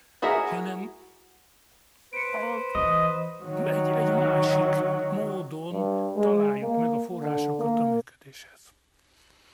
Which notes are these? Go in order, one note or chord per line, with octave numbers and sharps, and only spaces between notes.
E4 F#4 G#4 A#4 E5
B4 C5 C#7 D7
E3 D#5
D#3 F#3 F#4
G2
G#3
A#3
D3
A#3